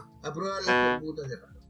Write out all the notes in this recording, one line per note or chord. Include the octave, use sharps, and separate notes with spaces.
B2